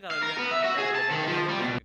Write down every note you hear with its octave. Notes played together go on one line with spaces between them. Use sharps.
F5
A#4
B3
E5
F#4
G#4
A5
D#3
F3
G3
B2